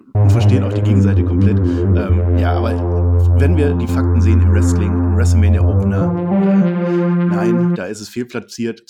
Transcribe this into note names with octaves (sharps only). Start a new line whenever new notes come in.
G#2
G2
A#2
G#2
G2
G#2
G#2
G2
F2
G2
G2
F2
G2
F2
F2
F2
F2
G2
F3
G3
F3